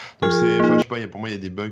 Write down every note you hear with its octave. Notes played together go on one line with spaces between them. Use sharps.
F3 F4 G#4
A#3 D#4